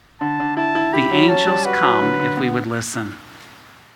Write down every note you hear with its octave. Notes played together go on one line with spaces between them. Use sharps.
D3 A5
D3
E4 A5
E4
G4 B5
F#3
C#4 A5
G3
F#4 B4
F#3
D3
D3
B3